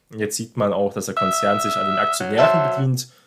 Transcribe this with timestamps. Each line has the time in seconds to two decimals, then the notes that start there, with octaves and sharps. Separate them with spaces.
1.17 E5
2.20 F#3
2.38 C5 E5 A5